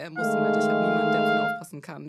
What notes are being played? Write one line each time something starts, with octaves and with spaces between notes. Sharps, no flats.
D#3 G#3 A3 F5